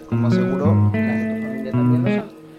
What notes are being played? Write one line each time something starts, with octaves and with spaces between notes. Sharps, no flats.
A#2
F#3
G#2
A3
B2
G#3